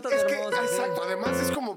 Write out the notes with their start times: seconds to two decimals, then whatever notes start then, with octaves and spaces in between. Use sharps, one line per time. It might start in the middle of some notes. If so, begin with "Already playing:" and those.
0.12 C#5
0.52 B4
1.25 F2